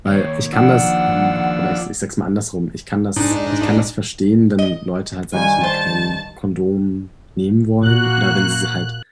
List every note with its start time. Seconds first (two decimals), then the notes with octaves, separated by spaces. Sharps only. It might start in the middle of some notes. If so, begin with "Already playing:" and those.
0.07 D#2 G#2 C#5
0.53 F3 D4 F#5 E6
3.16 G#2 D4 D#4
4.59 D#5
5.33 G2 D#3 G5 G#5
5.63 C5 A5
7.83 A#2 A#3 F#4 F#6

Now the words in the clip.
Weil ich kann das, hm, oder ich, ich es mal andersrum, ich kann das, ich kann das verstehen, wenn Leute halt, sage ich mal, kein Kondom nehmen wollen oder wenn sie halt,